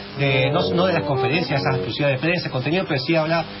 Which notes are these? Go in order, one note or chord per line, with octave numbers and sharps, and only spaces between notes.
C#3
D3 D4
C#4
F#2
G3
G2 G3
B3
G2 D4
E4
F#2 D4
F#2 G4
F#2 B3
F#2 C#4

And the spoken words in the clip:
de, no, no de las conferencias, esas exclusivas de prensa, contenido, pero sí habrá